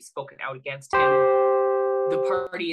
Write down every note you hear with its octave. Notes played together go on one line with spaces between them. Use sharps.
G4 C5